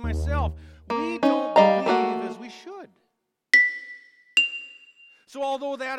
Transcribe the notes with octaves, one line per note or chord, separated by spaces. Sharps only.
D#2
A#3
C#4 D#4
G3 D#5 F5 A#5
A3 A#3 F#4 F#5
B6
F7